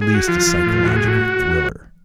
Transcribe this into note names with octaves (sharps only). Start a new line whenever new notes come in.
G#4
F#4
F3 F4
F3
A2
A2 F#4
G#4
A2 F#4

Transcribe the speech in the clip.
least, a psychological thriller,